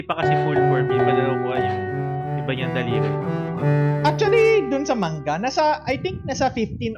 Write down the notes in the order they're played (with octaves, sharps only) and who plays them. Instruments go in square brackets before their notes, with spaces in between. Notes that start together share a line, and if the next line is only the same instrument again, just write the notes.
[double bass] D3 [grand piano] F#4
[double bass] C#3 [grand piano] F#4
[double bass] B2 [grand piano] G4
[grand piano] F#4
G4
[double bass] G2 [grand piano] F#4
[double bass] C#3
D3
E3
[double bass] D3 [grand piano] G4
[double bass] E3
D3
[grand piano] G4